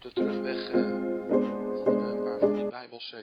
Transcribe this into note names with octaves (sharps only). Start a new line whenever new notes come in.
G#3 C4 F4
G#3 C4 F4
G#3 B3 D4 G#4 C5
G#3 B3 D4 G#4 C5
G#3 D4 G#4 D5